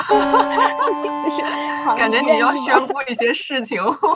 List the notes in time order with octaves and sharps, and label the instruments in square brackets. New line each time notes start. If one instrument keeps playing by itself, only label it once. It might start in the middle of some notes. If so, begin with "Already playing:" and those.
[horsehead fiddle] C#4 [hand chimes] D5 G5 [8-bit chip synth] A5 C6
[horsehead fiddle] D4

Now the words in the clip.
就是感觉你要宣布一些事情。